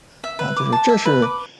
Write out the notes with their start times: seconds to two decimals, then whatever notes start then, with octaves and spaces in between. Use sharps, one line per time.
0.24 E5
0.39 B4
0.57 D6
0.73 A5
0.89 E5
1.05 B4
1.22 D6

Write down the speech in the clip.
啊。就是这是